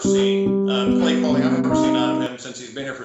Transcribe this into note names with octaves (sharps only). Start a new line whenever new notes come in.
G3
G3
B3
C3
D#4